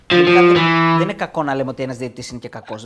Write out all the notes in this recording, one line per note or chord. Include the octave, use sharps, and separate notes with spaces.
F3
F3
E3